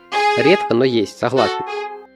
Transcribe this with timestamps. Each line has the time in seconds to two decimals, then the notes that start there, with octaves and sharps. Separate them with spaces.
0.15 G#4
1.38 F#4 A4
1.68 G#4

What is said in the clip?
Редко, но есть, согласен.